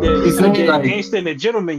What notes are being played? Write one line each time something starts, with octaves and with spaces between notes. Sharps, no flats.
G3 C#4 A#4 C5 E6